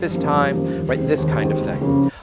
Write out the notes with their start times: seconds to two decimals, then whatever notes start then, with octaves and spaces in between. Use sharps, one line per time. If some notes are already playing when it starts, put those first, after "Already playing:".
Already playing: G2
0.11 F3 A#3
0.32 G2
0.52 F3 A#3
0.74 D#2
0.95 D#3 G#3 C4
1.18 D#2
1.38 D#3 G#3 C4
1.61 C#2
1.81 C#3 F3 A#3